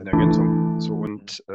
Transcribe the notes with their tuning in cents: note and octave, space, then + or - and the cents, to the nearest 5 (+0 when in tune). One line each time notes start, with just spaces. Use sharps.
E3 +5 A3 +0 D4 +0